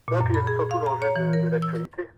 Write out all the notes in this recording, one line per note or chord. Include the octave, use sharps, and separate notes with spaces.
A#2
F#2
B5
G#4
F5
A#5
C#5
E3
A#4
E6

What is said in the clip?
Non, puis il y avait surtout l'enjeu de, de l'actualité.